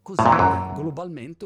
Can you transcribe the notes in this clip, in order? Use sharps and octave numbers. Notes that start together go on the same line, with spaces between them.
A2
A#2
E3
F#2